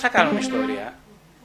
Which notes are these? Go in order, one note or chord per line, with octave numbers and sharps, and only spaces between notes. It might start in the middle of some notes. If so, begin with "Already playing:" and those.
A3
D4
G#3
C4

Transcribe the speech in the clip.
θα κάνουμε ιστορία;